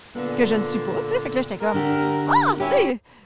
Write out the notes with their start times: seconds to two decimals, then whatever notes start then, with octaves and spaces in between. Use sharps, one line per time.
0.15 A#2 D3 B3
1.61 A#4
1.74 D3 D4 G4
2.60 C#4 E4 G4